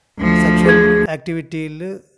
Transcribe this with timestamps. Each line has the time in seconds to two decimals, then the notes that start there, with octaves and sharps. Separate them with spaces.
0.19 D2 F3
0.66 G#4 G#6